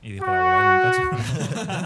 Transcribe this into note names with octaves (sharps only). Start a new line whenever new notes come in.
F#4